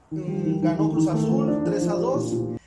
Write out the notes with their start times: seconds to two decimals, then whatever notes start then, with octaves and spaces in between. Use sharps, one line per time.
0.11 D#3
0.28 G3
0.45 D#3
0.62 D#3
0.79 D#3
0.96 D#3
1.13 A3
1.31 F3
1.48 D4
1.65 F3
1.82 F3
1.99 G4
2.15 A#2
2.32 A#2